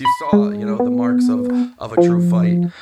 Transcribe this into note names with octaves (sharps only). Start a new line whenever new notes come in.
B5
G#3
B3
F3